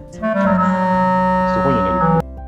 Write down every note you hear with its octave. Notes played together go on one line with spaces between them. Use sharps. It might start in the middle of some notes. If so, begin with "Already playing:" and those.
A3
G3
F#3
F#3
E3